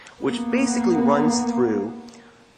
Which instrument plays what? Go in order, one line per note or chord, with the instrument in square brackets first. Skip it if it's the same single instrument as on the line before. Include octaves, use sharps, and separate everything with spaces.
[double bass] A#3 B3